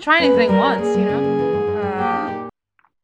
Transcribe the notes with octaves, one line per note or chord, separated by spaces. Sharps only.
C#4 B4
A#3
G3 A#4
C#4
A#3 G#4
G3
C#3
A#3
E3
G#2
G#2
G#2
A#3 G4
D#4
A#2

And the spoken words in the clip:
try anything once, you know. Uh,